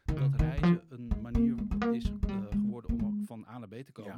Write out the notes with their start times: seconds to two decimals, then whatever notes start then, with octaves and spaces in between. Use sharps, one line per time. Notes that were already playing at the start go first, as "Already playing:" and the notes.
0.08 D#3
0.17 C#3
0.39 D#3
0.58 D#3
0.63 F3
1.11 G#3
1.35 A#3
1.58 G#3
1.71 G#3
1.82 A#3
2.05 G#3
2.23 G#3
2.29 G3
2.52 G#3
2.89 A#3
2.99 G#3